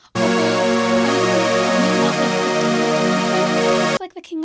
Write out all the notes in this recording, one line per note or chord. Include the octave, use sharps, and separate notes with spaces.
A#2 F#3 A#3 C#5
C#5
D#5
D#3 F#3 A#3
D#5
D#5
C#5